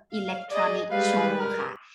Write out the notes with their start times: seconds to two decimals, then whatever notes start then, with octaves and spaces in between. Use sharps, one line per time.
0.11 F5
0.51 G#4 D5 D#5
0.91 G3 G#3 B4 F5
1.39 A#4